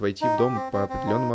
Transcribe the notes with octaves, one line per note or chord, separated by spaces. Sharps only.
D#4
G4
C4
C4
C4
D#4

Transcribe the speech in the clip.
войти в дом по определенному